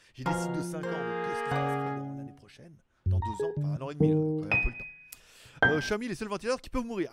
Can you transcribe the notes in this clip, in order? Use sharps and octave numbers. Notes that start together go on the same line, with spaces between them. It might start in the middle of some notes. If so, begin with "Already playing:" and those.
B2 F3 G#3 A#3 A#4 F5
A#3 G#4 C5
C#3 D5 F#5
F#2
A#5
G#4
D3
D#3
D#7
G6